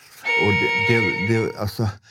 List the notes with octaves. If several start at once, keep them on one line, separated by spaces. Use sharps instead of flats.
A#4 C#7